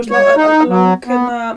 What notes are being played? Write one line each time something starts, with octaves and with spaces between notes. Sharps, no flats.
C#5
D#4
F#3
B3